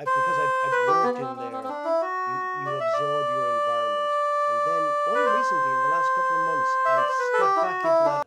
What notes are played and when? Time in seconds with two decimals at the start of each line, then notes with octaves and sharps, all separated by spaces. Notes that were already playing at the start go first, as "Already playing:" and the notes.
0.06 C5
0.72 B4
0.87 G4
1.04 B3
1.14 B3
1.21 C4
1.36 C4
1.52 C4
1.64 C4
1.69 D4
1.85 E4
2.01 F#4
2.66 D5
2.80 E5
2.93 D5
5.15 B4
5.26 C5
6.85 E5
6.97 D5
7.09 C5
7.19 B4
7.33 A4
7.41 G4
7.57 E4
7.62 F#4
7.84 E4
8.06 D4